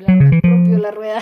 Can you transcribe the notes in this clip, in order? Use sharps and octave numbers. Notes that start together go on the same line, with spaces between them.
F#3
C#3
E3
F3